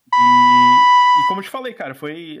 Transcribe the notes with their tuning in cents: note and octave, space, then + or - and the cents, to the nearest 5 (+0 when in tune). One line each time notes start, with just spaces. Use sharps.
B5 +0